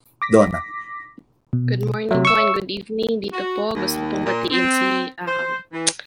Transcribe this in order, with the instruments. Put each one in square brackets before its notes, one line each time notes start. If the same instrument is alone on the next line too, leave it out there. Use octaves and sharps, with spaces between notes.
[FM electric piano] D6 A#6 B6
B2
[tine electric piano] C3 F#3 [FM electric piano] C#5 E5
[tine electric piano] C#6 E6
[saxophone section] F#4
D#2
A#2
C4
C5
E3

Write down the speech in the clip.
Donna. Good morning po and good evening. Dito po, gusto ko pong batiin si um,